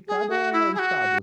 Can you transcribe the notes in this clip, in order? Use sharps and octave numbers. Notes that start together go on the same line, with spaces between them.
G#4
F#4
E4
G#4
F#4